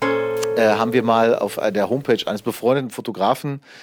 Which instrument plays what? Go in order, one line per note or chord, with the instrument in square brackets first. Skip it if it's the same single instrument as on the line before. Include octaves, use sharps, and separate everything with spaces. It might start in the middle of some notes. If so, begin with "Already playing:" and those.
[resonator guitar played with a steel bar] A#2 C#4 A4 C5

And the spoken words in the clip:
äh, haben wir mal auf äh, der Homepage eines befreundeten Fotografen